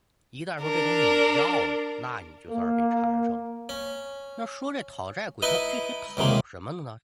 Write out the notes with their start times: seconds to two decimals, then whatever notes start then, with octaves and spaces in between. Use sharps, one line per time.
0.62 D4 A#4
2.49 A#3
3.69 C#4
5.42 D#4 E4 B4 D#5
6.17 C#2 C3 D#3 G#3 A#3